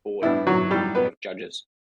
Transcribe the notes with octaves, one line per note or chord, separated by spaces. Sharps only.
A2 G3 B3 D4 E4
F#3 F#4
G3 G4
B3 B4